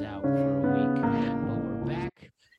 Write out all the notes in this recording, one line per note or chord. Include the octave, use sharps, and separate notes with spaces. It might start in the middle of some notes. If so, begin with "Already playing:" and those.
Already playing: D#2 D4
C#3 C#4
C#3 B3
A1 A#3
A1
C#2